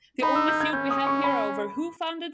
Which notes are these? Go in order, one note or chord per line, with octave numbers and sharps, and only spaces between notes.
D#4 B5
E6
G6
G#6
C#4 G6
D#6
C#6
B5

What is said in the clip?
The only feud we have here over who founded